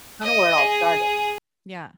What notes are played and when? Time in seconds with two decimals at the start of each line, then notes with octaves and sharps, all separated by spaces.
0.22 D#5
0.58 G#4